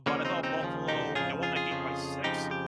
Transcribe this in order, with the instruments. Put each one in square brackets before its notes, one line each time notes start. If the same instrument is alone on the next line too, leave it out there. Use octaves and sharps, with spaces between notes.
[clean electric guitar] D#2 C#3 F3 A#3 C#4
C4 D#4
C4 D#4
D#2 C#3 F3
D#4 G4
F2 C#3 F3 F4 G#4
F4 G#4
F4 G#4
F2 C#3 F3
F2 C#3 F3 D#4 G4
G4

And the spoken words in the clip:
but I thought Buffalo, they won that game by six.